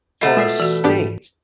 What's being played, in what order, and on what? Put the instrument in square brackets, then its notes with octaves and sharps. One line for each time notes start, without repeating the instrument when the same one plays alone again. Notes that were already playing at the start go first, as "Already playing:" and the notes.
[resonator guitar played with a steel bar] B2 A3 [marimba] D#5 F#5
[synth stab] G#3 E5 C7 [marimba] F4
[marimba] E3 F#4
[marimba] G#2 [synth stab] B3 D4 G4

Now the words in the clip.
for a state